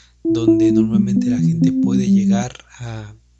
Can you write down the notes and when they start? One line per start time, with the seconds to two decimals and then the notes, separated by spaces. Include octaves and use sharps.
0.25 E4
0.48 E4
0.70 A3
0.94 G3
1.16 B3
1.38 E3
1.62 C4
1.84 G3
2.07 G3